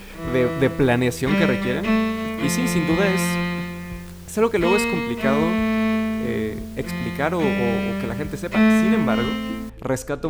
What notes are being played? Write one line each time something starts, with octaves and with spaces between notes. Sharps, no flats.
E3
G3
A3
F3
A#3
A3
F3
G3
A3
C4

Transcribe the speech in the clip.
de, planeación que requieren. Y sí, sin duda es, es algo que luego es complicado eh, explicar o, que la gente sepa. Sin embargo, rescato